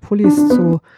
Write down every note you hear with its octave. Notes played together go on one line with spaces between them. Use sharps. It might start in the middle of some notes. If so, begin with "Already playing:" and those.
D4
D4
B3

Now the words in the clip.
Pullis zu